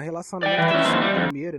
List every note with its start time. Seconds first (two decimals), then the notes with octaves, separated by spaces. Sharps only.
0.43 D5 G5
0.58 E3
0.71 C#4 E5
0.85 D#2 C4
1.02 G3
1.16 F2